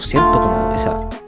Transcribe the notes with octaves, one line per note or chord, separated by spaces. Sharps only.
A3 F4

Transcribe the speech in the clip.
siento como esa